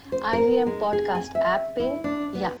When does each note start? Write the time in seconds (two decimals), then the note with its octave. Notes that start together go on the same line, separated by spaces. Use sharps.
0.12 C5
0.33 A#4
0.67 G#3
0.93 G#4
1.15 G#5
1.35 E5
1.80 E4
2.04 D4
2.35 B3